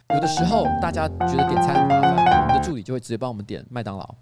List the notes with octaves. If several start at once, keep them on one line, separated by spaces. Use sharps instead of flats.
D#3 F5
G5
D#2 F#5
F5
F1 G5
F1
F3 F#5
F#5
F3
G5
C#3 G5
F5
F3 F#5
G#5
F#5
D2 G5
G5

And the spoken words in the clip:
有的时候大家觉得点餐很麻烦，我们的助理就会直接帮我们点麦当劳。